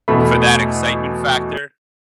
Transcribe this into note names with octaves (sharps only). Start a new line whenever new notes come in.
E2 B2 A3 B5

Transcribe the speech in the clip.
for that excitement factor,